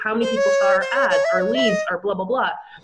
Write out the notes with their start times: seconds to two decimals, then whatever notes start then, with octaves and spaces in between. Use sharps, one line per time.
0.22 C5
0.37 C#5
0.81 C5
0.96 C#5
1.09 C#5
1.24 E5
1.39 C#5
1.55 E5
1.69 D#5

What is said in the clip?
How many people saw our ads, our leads, our blah, blah, blah.